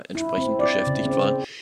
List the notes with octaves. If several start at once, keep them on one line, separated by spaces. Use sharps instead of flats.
E4
C4
D5
C#3
C4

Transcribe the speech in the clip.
entsprechend beschäftigt waren.